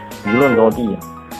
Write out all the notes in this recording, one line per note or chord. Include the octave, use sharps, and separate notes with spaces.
F4 C5 F5
A#4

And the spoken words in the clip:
舆论高地，